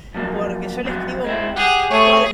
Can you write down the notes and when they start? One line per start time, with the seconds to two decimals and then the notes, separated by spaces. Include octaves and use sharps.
0.15 F3 F#3 A#3
0.85 F2 B2 F#3
1.24 G#3 C4 E4
1.56 G4 G#4 F#5
1.91 A3 G#4 C#5